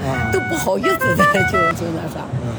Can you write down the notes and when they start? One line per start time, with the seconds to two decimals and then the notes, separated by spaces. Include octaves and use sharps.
0.14 F#5
0.83 E5
1.01 C5
1.19 D5
1.36 F#5
1.54 E5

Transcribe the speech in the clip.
都不好意思的， 就就那啥。